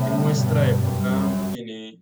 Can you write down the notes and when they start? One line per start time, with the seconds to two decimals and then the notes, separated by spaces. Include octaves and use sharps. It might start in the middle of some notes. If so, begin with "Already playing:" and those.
Already playing: A2 C3 G3 D4 G4
0.35 G2 B2
0.80 F#2 G3 D4 G4
1.09 F#2